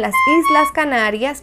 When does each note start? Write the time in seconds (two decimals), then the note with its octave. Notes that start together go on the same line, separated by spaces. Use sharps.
0.14 C6
0.44 C#6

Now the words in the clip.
las Islas Canarias,